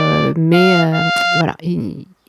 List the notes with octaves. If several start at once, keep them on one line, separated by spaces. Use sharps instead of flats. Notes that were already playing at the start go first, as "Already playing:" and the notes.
Already playing: D5
F5
F5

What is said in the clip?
mais voilà.